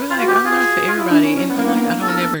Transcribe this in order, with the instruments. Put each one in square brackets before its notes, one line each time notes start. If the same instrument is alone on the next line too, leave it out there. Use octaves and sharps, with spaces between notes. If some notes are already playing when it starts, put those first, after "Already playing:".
Already playing: [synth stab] B4
[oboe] F4
[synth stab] F#4
[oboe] G4
[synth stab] F4 [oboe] G#4
[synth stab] F4
E4
D4
C#4
C#4
B3
A#3
B3
A#3
[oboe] A4
A#4
A4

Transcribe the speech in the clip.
be like, I'm not for everybody, and I'm like, I don't ever